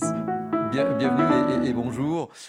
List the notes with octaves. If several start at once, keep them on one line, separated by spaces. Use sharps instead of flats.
A2 E3 E4
F#4
E4
C#4
B3
E4
D4
E2 B2